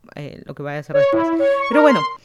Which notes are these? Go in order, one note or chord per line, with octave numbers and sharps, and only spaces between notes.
C#5
E4
C#5
C#6
A#4
C6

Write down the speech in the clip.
eh, lo que vaya a hacer después. Pero bueno,